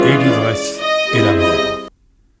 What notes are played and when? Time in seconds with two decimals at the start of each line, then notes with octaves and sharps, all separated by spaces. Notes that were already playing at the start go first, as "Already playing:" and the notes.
Already playing: E3 G#3 C#4 F4 G#4
0.17 D5
0.79 D#5
1.08 G3 C4 E4 G#4
1.40 D#5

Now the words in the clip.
et l'ivresse et la mort,